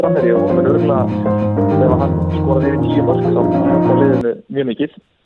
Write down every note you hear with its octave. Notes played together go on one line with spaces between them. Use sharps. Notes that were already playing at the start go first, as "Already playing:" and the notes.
F3 C#5
F3 C5
G2 C#5
F3 C5
A#2
F3
G#2
G#2
G#2 C5
G#2
G2 A#4
D#3 G4
F2
D#3
F2
D#3
D#3
D#3 C#4
A#2 C#4
D#4
A#2 F4
F3 G4
F3 G#4
G2 D#4
F3 C#4
C#4
F3 D#4
A#2 D#4
C#4